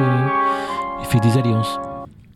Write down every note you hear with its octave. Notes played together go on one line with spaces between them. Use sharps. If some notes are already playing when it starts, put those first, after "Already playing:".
Already playing: G#3 C#4 G4
C#6
G3 C#4 F4 C6
G#5
C#5